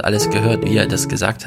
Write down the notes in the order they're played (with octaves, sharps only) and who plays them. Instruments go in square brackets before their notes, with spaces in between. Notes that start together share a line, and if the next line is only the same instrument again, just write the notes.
[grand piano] G#4
E3 A4
C#3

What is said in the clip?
alles gehört, wie er das gesagt